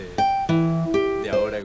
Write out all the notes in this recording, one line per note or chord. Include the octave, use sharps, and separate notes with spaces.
G5
E3
G4
C5